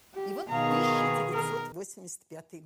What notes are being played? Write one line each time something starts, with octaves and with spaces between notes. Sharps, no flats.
G4
B2 D#3 G#4 F5 A#5
A#4